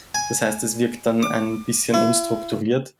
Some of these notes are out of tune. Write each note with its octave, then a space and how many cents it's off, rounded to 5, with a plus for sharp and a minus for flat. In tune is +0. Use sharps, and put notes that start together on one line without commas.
G#5 +5
D6 +30
E4 +40